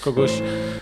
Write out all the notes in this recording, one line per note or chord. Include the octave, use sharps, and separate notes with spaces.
A2 E3 C5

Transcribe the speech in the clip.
kogoś